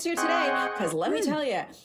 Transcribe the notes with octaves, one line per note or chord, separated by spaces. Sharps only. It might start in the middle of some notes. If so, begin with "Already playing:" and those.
C4 G#4 D#5 F#5 G5 C#6